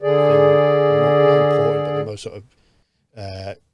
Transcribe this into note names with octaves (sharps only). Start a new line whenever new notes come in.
D3 G#4 D5